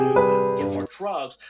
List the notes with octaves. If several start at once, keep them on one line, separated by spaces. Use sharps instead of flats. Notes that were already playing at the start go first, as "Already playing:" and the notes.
Already playing: C3 G4 G#4
G3 B4
G2